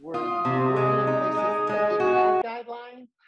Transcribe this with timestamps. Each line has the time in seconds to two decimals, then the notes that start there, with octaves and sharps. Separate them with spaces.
0.14 F4 D#6
0.44 C3 D#6
0.76 G#3
1.07 D#4
1.37 G#3
1.69 G#3
2.00 F#4 G#5